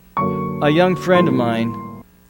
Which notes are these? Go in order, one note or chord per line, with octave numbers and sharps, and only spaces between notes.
F#2 D3 F#3 A#3 C#6
A2 E3 G3 A#3 C6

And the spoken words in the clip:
a young friend of mine